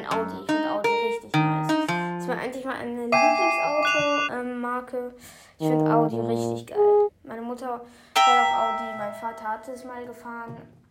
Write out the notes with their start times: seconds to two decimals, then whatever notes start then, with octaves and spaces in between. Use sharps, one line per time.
0.11 F#2
0.49 D#4
0.84 A#4
1.34 D#3
1.69 D#4
1.88 F3
3.12 E5 G5 G#5 D6 C7 D#7
3.83 D6 F#6 F7
5.61 D#3
6.11 A#2
6.76 G#4
8.16 E5 G5 A#5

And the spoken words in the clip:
ein Audi. Ich finde Audi richtig nice. Ist mir eigentlich mal eine Lieblingsauto-Marke. Ähm, ich finde Audi richtig geil. Meine Mutter fährt auch Audi. Mein Vater hat es mal gefahren.